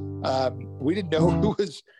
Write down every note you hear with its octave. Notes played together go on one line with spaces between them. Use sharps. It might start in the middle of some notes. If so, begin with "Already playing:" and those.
Already playing: G2 D3 G3
E2 C#3 E3